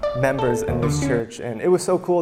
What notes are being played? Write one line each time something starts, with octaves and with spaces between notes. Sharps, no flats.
D5
A4
D#2
D3
C#4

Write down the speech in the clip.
members in this church, and it was so cool.